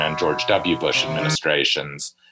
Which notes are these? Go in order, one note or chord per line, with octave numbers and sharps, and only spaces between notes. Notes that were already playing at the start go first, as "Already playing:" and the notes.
Already playing: B2
C3
D#3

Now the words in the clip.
and George W. Bush administrations.